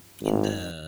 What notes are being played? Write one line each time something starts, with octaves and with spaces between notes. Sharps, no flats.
G#1